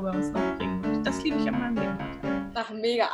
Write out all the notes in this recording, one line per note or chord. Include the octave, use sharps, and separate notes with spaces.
D3
F#3 C#4 E4
F#2
D3 A3
F#2
D3 A3
C#2
C#3 G3 C#4
C#2
C#3 G3 C#4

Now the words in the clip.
bei uns noch bringen und das liebe ich an meinem Leben gerade. Ach, mega.